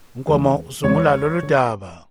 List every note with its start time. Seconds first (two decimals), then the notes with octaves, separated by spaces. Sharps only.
0.27 E2 D3 G#3
0.84 E2 D3 G#3 C#5
1.43 D3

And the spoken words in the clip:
Unkomo usungula lolu daba.